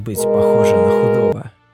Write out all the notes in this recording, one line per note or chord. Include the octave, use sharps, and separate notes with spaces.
B2 G#3 A#4